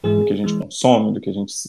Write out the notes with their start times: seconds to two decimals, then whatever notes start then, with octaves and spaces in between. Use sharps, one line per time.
0.04 G#2 E3 G#3 G#4
0.44 E3 G#3